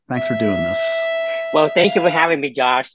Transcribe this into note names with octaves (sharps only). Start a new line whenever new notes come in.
E5
F5